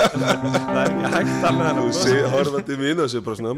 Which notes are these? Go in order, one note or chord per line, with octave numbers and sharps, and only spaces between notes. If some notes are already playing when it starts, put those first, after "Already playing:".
C3
C3
G3
E3
C3
C3
D4
B2